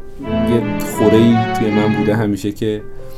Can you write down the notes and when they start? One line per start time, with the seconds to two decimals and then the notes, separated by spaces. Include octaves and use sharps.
0.24 E2 B2 A3 E4
0.60 A2 E3 G#3 D4
0.96 F#2 C#3 G#3 E4
1.31 A2 F#3 A3 F#4
1.66 F#2 C#3 F#3 A3 G#4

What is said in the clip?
یه خوره ای توی من بوده همیشه که